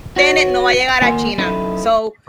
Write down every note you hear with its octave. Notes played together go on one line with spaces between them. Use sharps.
F#4 C#5
D#2 A#3 A#4 F#5 G#5 C6
F#3 C#4 D#4 E4 A4 B4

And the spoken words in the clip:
Tenet no va a llegar a China. So,